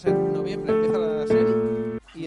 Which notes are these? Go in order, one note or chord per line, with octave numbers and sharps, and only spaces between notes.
D3 F3 G3 A3 G4
A3 A4
A#2 A3 A4